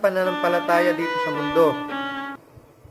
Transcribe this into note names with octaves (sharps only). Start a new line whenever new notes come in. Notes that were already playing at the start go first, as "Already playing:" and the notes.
D4
D#4
B4
D4
C#4